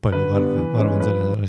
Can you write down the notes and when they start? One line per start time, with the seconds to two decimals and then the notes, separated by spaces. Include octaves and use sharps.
0.12 D3 B4
0.34 G3 B3 D4
0.56 E3
0.78 G#3 C#4
1.00 F3 B4